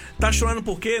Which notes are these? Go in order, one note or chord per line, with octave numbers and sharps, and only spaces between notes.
C#2